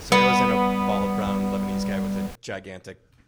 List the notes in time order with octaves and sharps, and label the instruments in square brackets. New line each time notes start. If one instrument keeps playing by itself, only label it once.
[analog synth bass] G3 [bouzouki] B3